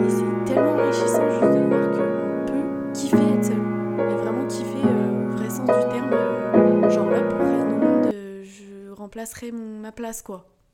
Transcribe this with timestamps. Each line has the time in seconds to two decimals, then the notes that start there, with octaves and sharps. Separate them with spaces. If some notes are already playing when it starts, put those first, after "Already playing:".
Already playing: A#2 G#3 F#4 A#4
0.57 B4 D#5
0.78 A#4 C#5
1.00 A#4 C#5
1.14 D#5
1.20 A#4 C#5
1.42 C#3 F3 G#3 B4 D#5
1.71 A#4 C#5
1.99 A#4 C#5
3.13 A#2 G#3
3.98 A#4 C#5
4.83 B2 G#3
5.68 B4 D#5
6.11 A#4 C#5
6.54 A#2 F3 G#3 B4 D#5
6.82 B4 D#5
7.05 B4
7.10 A#4 C#5
7.39 C#4 F4
7.82 B3 D#4